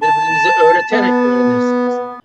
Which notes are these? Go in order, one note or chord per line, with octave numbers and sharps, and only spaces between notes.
A5
B3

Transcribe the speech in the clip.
Birbirinize öğreterek öğrenirsiniz.